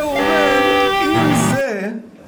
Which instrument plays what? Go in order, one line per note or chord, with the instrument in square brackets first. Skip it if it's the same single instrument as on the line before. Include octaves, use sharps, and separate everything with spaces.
[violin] G4 [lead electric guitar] B4 F5
[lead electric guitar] A#2 E3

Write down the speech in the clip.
הוא אומר, אם זה,